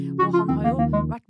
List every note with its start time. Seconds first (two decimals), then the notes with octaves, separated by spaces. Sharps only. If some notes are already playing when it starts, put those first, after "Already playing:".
Already playing: C#3 F3
0.19 F3 F#4
0.33 F4
0.48 D#2 C4
0.64 A#3
0.78 D#2 A#3
0.93 G#3